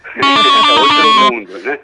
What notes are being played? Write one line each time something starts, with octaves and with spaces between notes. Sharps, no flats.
C#4
D4
C#4
D4
D#4
C#4
D4
A3
G#3